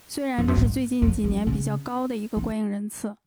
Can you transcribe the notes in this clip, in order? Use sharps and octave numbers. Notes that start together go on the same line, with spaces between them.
F2
F#2
G#2
F2
F#2
C#3
D#3